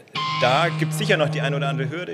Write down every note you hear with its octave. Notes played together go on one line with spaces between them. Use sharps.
D#3 C6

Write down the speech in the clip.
da gibt es sicher noch die eine oder andere Hürde.